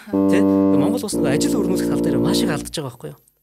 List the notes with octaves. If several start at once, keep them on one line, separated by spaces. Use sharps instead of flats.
G2
A#1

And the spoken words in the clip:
Тэ? Гэхдээ Монгол улс нөгөө ажил өрнүүлэх тал дээр маш их алдаж байгаа байхгүй юу?